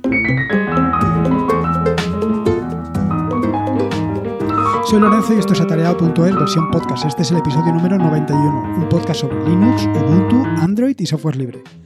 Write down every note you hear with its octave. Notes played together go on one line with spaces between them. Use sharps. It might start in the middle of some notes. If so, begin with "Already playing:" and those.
C#7
B6
A#6
G#3 G#6
E2 E6
E2
D#6
E2
G#3
G#3 B5
E2 C#6
E2 E6
G#3
G#3
G#3
G#3
B2
E2
E2
E2
G#2 D#6
A#3
C#6
G#2
G#5
G#2
A#3
G#2
G3
A#3
G#2
E6
A#3 D#6
C#6
A#3 B5
A#3
D#6
A#3 C#6
A#3
G3
G3
G3
A#3
B2
B2
E6
G3 D#6
G3
C#6
B2
B5
B2
A#3 G#5
A#3
B2 A#5
B2
A#5
B2 G#5
B2
B2 G#5
B2
G#2 A#5
G#2
G#2
A#3
A#3
A#3
G#2
G#2
G#2
G#2
A#3
G#2
G#2
E3